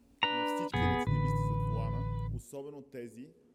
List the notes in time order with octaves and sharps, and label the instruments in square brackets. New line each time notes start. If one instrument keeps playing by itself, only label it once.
[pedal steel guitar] D4 B4 A#5
[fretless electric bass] F#1 F2 A#2 [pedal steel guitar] B3 G#4
[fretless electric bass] A1 D3 [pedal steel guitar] B4